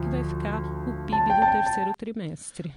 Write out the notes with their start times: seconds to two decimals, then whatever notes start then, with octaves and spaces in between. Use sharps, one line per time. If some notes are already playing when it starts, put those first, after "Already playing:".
Already playing: D2 F3
1.13 A5
1.30 G5
1.42 A5
1.48 G5
1.66 A5